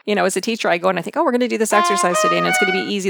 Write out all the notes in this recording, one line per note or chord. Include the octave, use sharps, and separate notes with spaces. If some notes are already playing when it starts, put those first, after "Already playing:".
F4
D#5
F#5